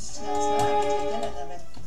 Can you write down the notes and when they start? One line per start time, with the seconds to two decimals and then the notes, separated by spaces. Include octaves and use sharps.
0.16 D4 G#4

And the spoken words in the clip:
financement avec lesquels elle n'avait